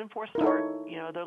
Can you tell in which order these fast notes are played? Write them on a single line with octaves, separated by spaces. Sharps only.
A#4 E4 D#4 A4 C#5